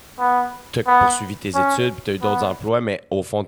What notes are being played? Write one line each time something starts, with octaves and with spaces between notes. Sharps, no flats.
B3
B3
C#4
B3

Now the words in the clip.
tu as poursuivi tes études puis tu as eu d'autres emplois, mais au fond de